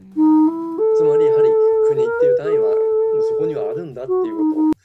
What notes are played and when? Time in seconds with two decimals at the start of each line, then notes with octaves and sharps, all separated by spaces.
0.16 D#4
0.47 E4
0.78 A4
1.96 A4
2.05 A#4
2.19 B4
2.44 G#4
2.52 A4
4.08 F#4
4.24 E4
4.38 D#4
4.55 D#4